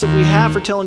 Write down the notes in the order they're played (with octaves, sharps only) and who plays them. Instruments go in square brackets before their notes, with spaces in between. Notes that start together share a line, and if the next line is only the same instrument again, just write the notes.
[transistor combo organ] D#2